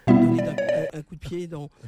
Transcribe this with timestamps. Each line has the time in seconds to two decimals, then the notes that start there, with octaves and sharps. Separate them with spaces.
0.07 B2 G3 B3 E4 E5
0.39 D5
0.58 C#5
0.69 D5